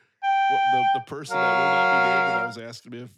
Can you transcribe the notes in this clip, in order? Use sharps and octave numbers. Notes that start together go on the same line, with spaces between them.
G5
F#3 A#4 F5